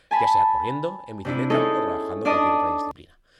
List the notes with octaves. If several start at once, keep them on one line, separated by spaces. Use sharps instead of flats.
G#5 A5 B5
C3 D4 E4
C#4 D#4 E4 G#4 A4
D4 D5 D#5 A5 D#6